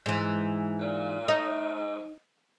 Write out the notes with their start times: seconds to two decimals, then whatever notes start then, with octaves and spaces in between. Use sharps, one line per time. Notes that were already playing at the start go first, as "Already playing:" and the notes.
0.06 G#2 E3
1.28 D#4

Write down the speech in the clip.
Ah,